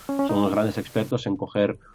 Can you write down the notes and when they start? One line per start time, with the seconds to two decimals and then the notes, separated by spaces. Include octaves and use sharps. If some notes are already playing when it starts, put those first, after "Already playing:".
0.09 C#4
0.19 C#4
0.29 D#4